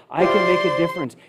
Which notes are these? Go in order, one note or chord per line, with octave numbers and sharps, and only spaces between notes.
E4 F4 G4 C5 D5 C6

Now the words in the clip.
I can make a difference.